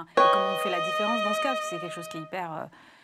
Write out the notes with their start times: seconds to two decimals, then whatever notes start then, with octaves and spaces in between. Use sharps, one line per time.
0.17 B4 C#5 D#5 G5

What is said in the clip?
et comment on fait la différence dans ce cas? Parce que c'est quelque chose qui est hyper